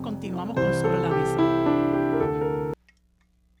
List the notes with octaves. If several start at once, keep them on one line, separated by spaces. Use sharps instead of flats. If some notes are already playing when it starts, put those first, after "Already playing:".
Already playing: F1 F2 C3
C2 C3 E3 C5
A4
G4
E4
D4
G4
A#4
D2 D3 A4
A#4